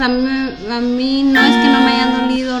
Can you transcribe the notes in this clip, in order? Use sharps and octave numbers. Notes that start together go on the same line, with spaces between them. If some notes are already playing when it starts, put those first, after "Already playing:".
A3 A#3 F4 A#4 F#5 A6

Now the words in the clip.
a mí, a mí no es que no me hayan dolido,